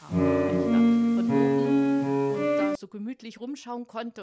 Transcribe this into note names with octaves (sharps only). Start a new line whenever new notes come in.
F#2 D3
A#3
C#3
C#4
C#3
D4